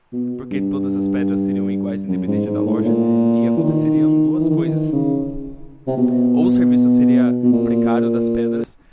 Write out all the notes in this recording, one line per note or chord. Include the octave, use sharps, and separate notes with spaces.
B2
G2
F#2
G#2
G#2
A2
A#2
E3
D#3
E3
D#3
E3
D#3
C#3
C3
B2
B2
A#2